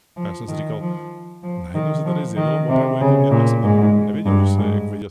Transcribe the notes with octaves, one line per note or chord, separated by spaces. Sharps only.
F3
D#3
F3
F3
D#3
F3
D#3
C3
C#3
A#2
G#2
G2
G#2